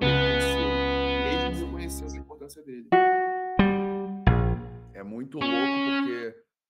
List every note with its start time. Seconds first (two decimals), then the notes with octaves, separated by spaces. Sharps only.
0.02 C#2 B3 F#6
2.92 F#4
3.59 G3
4.26 A#1
5.41 C#4